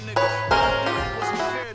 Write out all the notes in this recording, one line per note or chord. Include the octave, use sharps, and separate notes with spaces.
B4 C#5
G#3 C#4 A#4 C5
F4 G4
F#4 G#4
E4 F#4